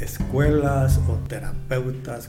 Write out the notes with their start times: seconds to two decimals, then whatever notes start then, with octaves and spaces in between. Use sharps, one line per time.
0.20 F#2
0.44 F2
0.67 F#2
0.91 F2